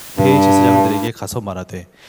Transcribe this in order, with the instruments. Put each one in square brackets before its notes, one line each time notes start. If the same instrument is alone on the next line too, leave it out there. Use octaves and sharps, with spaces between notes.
[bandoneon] G2